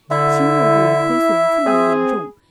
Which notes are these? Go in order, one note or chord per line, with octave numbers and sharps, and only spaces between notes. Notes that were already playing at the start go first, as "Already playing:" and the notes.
D3 E4 E5
C4 G#4